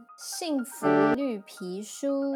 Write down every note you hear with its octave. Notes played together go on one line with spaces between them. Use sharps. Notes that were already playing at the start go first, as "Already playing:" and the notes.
D3 A3 D4 G4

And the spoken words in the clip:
《幸福绿皮书》。